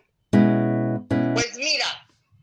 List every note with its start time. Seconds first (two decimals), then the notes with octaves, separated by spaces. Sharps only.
0.33 B2 G#3 C#4 E4
1.10 B2 G#3 C#4 E4